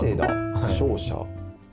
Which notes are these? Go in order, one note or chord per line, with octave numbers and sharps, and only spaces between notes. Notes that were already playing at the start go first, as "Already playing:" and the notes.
C#3
B2 F#4
A2 E4
G#2
G#2
F#2
F#2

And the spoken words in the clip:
早稲田勝者、